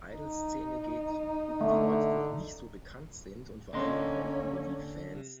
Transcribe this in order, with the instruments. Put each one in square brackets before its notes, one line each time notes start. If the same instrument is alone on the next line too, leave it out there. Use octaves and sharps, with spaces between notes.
[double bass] D#4
[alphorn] D3 [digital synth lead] A3
[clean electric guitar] D3 D#5 C6 [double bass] A#3 C#4